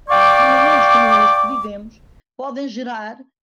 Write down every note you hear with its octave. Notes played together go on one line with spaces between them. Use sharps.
D5 F5 G5 C#6 D6